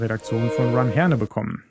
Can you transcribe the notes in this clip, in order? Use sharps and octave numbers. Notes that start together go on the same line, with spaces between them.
D#4 A#4 C5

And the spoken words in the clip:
Redaktion von Run Herne bekommen.